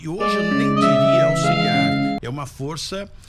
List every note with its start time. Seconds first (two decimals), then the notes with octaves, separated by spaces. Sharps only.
0.20 G#3 D5
0.51 C#3
0.76 D#5
0.82 C#3 E5
1.13 E3
1.44 G#3 F5
1.74 C#3